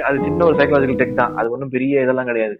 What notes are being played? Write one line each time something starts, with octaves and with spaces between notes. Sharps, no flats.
F2 D3 G#4
G#4
A#4
F2 D3 B4
A#4
B3
G#2 D#3 B3
D#3